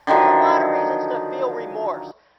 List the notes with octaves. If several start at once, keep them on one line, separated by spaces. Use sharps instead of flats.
D3 D#3 F3 F#3